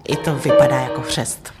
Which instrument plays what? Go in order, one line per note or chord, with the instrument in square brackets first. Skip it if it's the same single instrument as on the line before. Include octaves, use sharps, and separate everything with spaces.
[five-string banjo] D#3 A#4
C5
D#4 D5
D#3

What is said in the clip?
I to vypadá jako chřest.